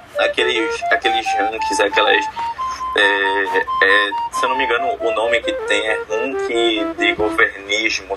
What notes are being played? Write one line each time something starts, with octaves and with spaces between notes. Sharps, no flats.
D5
A4
A4
A#4
F5
G5
G5
A5
A5
G5
A5
A#5
C6
C6
A#5
A#5
A#5
C6
C6
A#5
C6
A#5
A5
F5
E5
D5
C5
A4
A#4
A#4
A4
G4
F4
E4
F4
E4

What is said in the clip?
aqueles, aqueles rankings, aquelas é, é, se eu não me engano, o nome que tem é ranking de governismo,